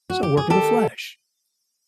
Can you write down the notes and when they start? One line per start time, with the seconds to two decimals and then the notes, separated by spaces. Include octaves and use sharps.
0.10 F#4
0.23 G4
0.37 G#4
0.50 D#3 G4 A4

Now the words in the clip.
It's a work of the flesh.